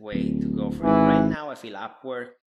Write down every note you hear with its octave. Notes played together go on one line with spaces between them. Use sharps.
D1
G#1 E3